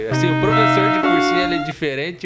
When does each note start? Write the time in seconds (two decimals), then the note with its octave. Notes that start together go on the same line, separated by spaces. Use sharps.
0.11 C3 D#4
0.49 C3 E5 F5
1.03 D4 F#4 F5